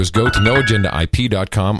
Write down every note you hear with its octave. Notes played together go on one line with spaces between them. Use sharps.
E6
F#6
F7
C#7
G#6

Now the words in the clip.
is go to noagendaip.com.